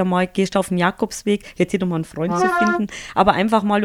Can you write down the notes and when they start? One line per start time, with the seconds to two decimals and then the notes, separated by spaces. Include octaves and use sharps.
2.28 F3
2.39 F#4
2.51 F4